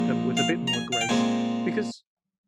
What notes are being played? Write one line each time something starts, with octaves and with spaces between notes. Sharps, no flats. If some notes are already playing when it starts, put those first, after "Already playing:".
Already playing: A#1 A#2 G#3 D#4
F5
A#5
G#5
F5
G5
A#2 G#3 C4 G#5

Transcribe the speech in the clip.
them with a bit more grace. Because